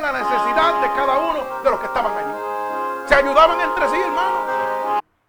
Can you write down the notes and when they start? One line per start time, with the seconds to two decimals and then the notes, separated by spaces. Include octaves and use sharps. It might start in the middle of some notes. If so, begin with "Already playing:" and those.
Already playing: D#5
0.19 G#3 C#4 F4 G#4
0.55 C#4 F4 G#4
0.90 C#4 F4 G#4
1.25 C4 G4 C#5
1.38 C5
1.50 A#4
1.61 C4 G4 A#4
1.96 G#3 D#4 G#4
2.33 G#3 D#4 G#4 C5
2.68 C#4 F4 G#4
3.04 C#4 F4 G#4 C#5
3.21 A#4
3.39 C4 F4 G#4 A#4
3.76 C4 F4 G#4
4.10 G#3 C4 D#4 G4
4.46 G#3 C4 D#4 G4 C5
4.58 C#5
4.70 D#5
4.82 G#3 C#4 F4 G#4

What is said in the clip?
la necesidad de cada uno de los que estaban allí. Se ayudaban entre sí, hermano.